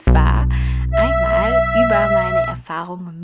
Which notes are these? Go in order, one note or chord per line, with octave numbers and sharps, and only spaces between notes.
B1
E5